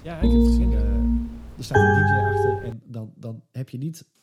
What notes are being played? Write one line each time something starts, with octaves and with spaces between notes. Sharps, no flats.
A#1 A#3
G2 G4 G#4 G#5 G6